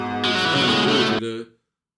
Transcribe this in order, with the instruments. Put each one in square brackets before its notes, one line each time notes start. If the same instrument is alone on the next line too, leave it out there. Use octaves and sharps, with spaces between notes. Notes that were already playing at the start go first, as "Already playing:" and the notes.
Already playing: [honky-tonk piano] G#2 B2
[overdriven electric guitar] G#3
F#3
E3
[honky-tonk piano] C#3 [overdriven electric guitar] F#3
[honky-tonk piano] B2
[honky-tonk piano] A2 [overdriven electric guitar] G#3
[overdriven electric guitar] A3